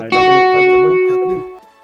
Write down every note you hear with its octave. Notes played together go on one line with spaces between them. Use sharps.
F#4